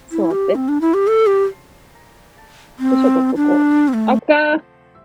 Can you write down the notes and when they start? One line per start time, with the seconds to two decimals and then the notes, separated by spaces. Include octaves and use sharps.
0.12 E4
0.31 G4
0.55 C4
0.68 D4
0.81 E4
0.94 G4
1.07 A4
1.27 G4
2.79 C4
3.36 D4
3.88 C4
3.94 A3